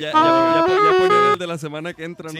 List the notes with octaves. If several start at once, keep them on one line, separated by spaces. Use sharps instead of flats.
D#4
E4
F#4
G#4
F#4
G#4